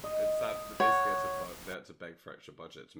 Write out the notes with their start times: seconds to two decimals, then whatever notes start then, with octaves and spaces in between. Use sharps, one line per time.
0.04 D#5
0.80 C#5 F#5